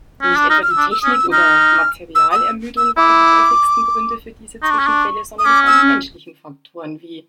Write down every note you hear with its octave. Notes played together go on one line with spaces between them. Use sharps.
C#4
D4
D#4 F6
F6
E6
D4
E6
C#4 D#6
E6
D#4 F6
E6
D#6
E6
E6
E4 D6
D#4 C#6
D4
C#4
D4
D#6
C#4 D6
E6